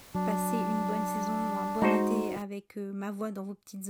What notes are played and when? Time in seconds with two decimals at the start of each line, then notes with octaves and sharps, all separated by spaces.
0.14 F#3 D4
1.82 G#3 D#4 F#4 C5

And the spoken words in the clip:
passer une bonne saison ou un bon été avec euh, ma voix dans vos petites